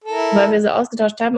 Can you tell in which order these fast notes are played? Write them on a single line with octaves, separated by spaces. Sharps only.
A4 A#4 E4